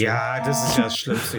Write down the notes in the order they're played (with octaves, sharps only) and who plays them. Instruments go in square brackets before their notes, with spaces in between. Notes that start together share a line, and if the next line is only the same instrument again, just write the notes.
[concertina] E5 A5
[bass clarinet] A#3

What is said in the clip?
Ja, das ist ja das Schlimmste.